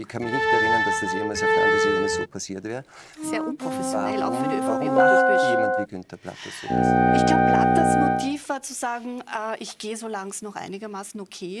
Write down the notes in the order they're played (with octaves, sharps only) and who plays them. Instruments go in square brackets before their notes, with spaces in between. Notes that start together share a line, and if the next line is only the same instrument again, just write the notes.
[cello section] A4
A4
[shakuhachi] D#4
C4
[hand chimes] C5 F#5 F#6
[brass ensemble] B1 D#5 F#5 G5